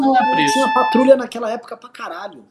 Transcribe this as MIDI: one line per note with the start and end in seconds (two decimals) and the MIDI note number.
0.21 1.13 81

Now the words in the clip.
Não é por isso. Tinha patrulha naquela época pra caralho.